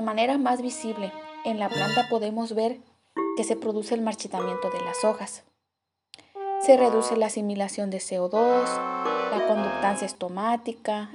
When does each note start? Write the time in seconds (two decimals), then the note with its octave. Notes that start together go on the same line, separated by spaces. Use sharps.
0.63 D#4
1.71 D3 A#3 B5 F6 A6
3.17 E4 G4
4.38 A#4 B4 D6 E6
6.36 G4
6.76 B2
8.35 D#4 B4
8.50 F#3 C4 A4
9.05 D#4 A#4 B4 D5 D6
9.36 A#3 B3 E4 F#4 D#5 E5
9.54 E2 A#3 C4 D#4 G#5